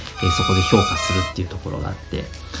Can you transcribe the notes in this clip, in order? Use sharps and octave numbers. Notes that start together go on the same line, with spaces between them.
F#5 D6 D#6
D#5 E5 C6